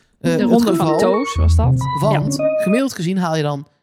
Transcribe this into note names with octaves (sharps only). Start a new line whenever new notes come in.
B3
A#3
E4
A#4
C#6
E2
C3
B5
D3
C#4
D#5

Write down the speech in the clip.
eh, De ronde van Toos was dat. Want gemiddeld gezien haal je dan